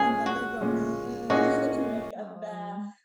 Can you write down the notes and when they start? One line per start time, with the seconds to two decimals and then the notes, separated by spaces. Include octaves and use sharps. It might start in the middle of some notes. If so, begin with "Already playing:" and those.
Already playing: A#2 G#3 C#4 G#4
0.26 F#4
0.61 A#2 G#3 C#4
1.30 A#2 A#3 C#4 F#4 G#4 D#5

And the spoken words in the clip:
Me encanta comer. le encanta